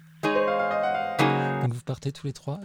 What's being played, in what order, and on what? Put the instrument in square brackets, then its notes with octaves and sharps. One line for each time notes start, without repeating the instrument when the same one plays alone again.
[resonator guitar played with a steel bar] G#3 D#4 G#4 C#5
[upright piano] C5
F5
F5
D#5
F#5
F5
[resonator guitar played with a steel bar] C#3 F#3 A#3 D#4 G#4